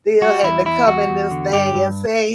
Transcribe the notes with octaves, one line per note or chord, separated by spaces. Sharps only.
G3 F#4
E2 E4
E2 E4
E2 F#4
E2
D3
G2 G4
G2